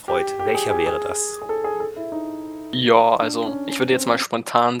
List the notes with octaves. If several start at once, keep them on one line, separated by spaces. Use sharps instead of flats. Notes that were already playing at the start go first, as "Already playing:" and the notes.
G4
G4
G#4
G#4
G#4
G#4
A4
G#4
A4
E4
D#4
D4
C#4
C#4
C4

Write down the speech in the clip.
freut, welcher wäre das? Ja, also ich würde jetzt mal spontan